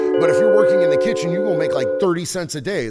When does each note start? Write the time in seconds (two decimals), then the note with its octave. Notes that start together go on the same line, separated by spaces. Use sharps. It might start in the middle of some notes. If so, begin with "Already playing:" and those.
Already playing: D4 F#4 A4
0.14 C5
0.36 C5
0.59 D4 F#4 A4
1.25 D4 F#4 A4 C5
1.51 B4
1.57 C5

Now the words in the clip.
But if you're working in the kitchen, you're gonna make like thirty cents a day.